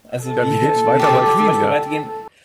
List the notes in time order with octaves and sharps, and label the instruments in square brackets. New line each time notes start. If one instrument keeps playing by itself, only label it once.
[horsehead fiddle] A4
[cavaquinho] G4 A5 D6